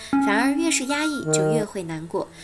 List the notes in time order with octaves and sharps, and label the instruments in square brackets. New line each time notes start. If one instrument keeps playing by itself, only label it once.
[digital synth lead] C#4
F6
[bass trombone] D#3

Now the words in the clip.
反而越是压抑，就越会难过。